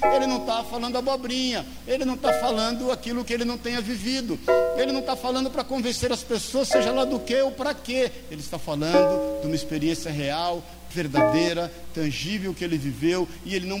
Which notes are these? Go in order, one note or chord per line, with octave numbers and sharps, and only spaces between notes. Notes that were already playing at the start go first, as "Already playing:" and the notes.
F#4 A#4 D#5 G#5
A#4 D#5 F#5
F#4 B4 E5 B5
F#4 A#4 D#5 F#5
D#4 G#4 C#5
D#4 G#4 D#5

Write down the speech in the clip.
Ele não está falando abobrinha, ele não está falando aquilo que ele não tenha vivido. Ele não está falando para convencer as pessoas, seja lá do que ou para quê. Ele está falando de uma experiência real, verdadeira, tangível que ele viveu e ele não